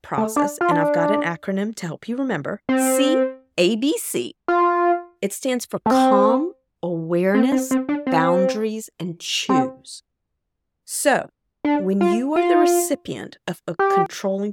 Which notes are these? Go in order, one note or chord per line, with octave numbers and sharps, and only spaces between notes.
A3
D4
F4
D4
C4
F4
A3
C4
C4
C4
C4
D4
C4
C4
D4
F4
F4
G4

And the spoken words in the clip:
process, and I've got an acronym to help you remember C A B C. It stands for calm, awareness, boundaries, and choose. So, when you are the recipient of a controlling